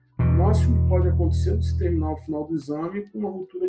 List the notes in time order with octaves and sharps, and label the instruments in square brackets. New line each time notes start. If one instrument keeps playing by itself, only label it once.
[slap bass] E2 B2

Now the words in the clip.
O máximo que pode acontecer é você terminar o final do exame com uma ruptura